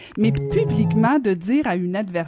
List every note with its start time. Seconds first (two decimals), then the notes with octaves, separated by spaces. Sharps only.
0.22 C#3
0.34 C7
0.50 E3
0.67 G#2
0.84 A5